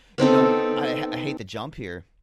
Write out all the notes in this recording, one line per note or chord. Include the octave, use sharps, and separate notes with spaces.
B3 C4 D#4 A4